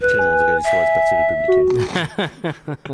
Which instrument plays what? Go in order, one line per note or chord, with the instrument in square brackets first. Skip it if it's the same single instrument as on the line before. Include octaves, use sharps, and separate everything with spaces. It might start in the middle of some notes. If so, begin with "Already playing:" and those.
[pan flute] B4
[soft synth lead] G#5
[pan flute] E5
[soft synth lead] F#4